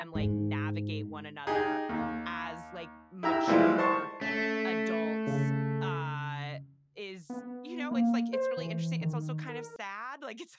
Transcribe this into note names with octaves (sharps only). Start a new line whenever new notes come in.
G#2
D#4 G4 G#4
D#2
E4 G4 A#5 E6
E3 F3 G3 G#3 E4
C5 A5 C#6
A3 C#4
C#3
B3
A#3
C5
E3
D#3
A#4